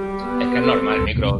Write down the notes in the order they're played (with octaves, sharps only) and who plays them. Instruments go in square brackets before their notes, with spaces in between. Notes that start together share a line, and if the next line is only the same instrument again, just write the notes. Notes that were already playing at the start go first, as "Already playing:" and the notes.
Already playing: [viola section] G3 [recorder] G4
[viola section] B3
[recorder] B4
[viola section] C4 [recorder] A4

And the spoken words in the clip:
Es que es normal, micro.